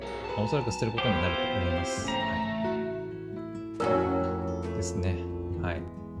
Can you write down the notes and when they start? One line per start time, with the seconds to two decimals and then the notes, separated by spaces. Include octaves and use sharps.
0.02 G#4 A#4
0.24 G#5 A5
0.98 E4 F4 G4 C5
2.08 A3 A#5
3.80 F2 C#4 F#4 A#4 E6